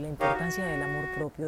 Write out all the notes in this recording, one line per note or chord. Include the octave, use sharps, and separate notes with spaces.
D#4 G4 A#4 C#5 D#5 F5
F#4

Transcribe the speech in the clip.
la importancia del amor propio,